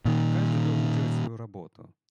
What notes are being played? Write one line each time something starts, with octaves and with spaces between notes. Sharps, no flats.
A#2 D#3